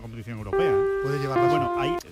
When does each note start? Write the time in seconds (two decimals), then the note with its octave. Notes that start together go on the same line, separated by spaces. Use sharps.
0.53 G4
1.36 F4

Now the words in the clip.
competición europea. ¿eh? Puede llevar razón. Bueno, hay...